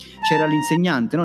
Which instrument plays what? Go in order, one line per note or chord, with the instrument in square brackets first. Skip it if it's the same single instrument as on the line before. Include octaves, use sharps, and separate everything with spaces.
[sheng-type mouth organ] A5 [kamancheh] A#5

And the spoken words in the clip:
C'era l'insegnante, no?